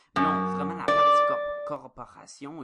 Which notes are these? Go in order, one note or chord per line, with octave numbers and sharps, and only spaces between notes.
F#2
D5